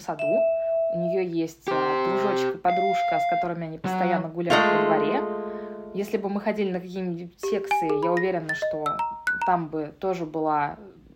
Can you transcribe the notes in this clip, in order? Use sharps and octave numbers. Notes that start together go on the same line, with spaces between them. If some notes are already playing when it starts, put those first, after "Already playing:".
E5
G4 C5
F5
F#3
G#3 A3 F4
G4
G#5
G#4
B5
A#6
A6
D#5
E6
A#5
F#6
A#5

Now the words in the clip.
саду, у нее есть а, дружочек и подружка, с которыми они постоянно гуляют во дворе. Если бы мы ходили на какие-нибудь секции, я уверена, что там бы тоже была